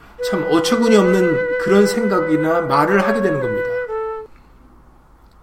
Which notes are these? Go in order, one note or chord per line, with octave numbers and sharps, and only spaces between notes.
B4
C#5
B4
A4